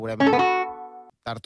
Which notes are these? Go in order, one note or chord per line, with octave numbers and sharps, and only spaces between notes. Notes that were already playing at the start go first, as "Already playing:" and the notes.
C#4
A4
B3
F#4